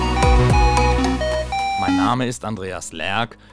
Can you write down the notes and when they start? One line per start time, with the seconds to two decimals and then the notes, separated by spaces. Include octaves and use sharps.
0.02 A#5
0.16 G5
0.39 B2
0.53 G#5
0.98 C4
1.21 D#5
1.52 G5
1.88 C#4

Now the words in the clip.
Mein Name ist Andreas Lerck,